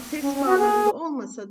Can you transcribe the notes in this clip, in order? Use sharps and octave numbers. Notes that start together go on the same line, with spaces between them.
C#4
C#4
F#4
G#4